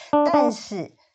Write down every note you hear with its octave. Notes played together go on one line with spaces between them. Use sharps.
D4
D4